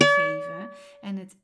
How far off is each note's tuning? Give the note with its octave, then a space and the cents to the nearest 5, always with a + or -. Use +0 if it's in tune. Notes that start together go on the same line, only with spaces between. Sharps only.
D5 -45